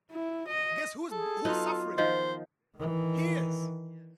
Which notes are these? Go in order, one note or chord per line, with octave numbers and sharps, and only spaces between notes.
E4
D#5
G#4 A4
F#3 B3 D#4 F4
D#3 F3 C5 D#5 F5
D#3 E3